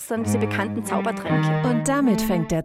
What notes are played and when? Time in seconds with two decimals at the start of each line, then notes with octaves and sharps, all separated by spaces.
0.19 G#2
0.84 G3
1.29 D#3
2.02 A3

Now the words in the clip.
es dann diese bekannten Zaubertränke. Und damit fängt der